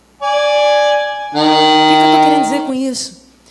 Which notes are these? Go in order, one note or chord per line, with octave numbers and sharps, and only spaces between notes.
D5 G#5
D#3